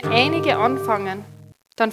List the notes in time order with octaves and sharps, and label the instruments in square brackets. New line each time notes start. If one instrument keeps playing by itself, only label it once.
[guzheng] G#2 D3 D#3 [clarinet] G4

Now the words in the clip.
einige anfangen, dann